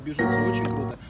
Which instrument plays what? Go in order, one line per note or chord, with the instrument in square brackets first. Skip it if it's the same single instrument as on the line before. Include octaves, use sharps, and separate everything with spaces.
[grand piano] A2 F#3 A#3 A#6